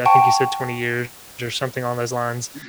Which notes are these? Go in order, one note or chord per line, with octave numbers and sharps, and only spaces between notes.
F#5 G5 A5 C#6